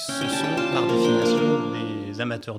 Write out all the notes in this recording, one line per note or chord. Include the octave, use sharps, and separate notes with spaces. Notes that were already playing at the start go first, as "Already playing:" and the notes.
Already playing: E5
C#4 G5
G3 G5
A5
G3 G5
F4 A5
F3
A#3
D4 G5
A#3
A#3